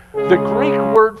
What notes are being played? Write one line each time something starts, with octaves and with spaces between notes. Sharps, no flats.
C#3 G#3 G#4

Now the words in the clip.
the Greek word